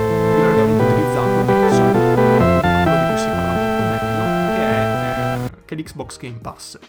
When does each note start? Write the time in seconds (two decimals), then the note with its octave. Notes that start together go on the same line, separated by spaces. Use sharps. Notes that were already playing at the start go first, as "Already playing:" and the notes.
Already playing: A2 A4 C5
0.10 E3
0.33 A3
0.56 A2
0.79 B2 G4 B4
1.02 B2
1.26 G3
1.48 G3 G4 B4
1.63 A4
1.71 B2 E4 G4
1.94 B2 F4 A4
2.17 A3 G4 B4
2.40 F2 C5 E5
2.64 F2 F5 A5
2.86 E3 E5 G5
3.09 A3
3.33 F2
3.56 A3
3.79 A2
4.02 A2
4.24 F3
4.48 A3
4.71 A2
4.94 B2
5.17 B2